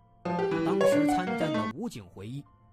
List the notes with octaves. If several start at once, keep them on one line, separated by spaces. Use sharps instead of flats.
F3
G4
E3
G3
C#5
D4
F#5
A#3
D#4
A3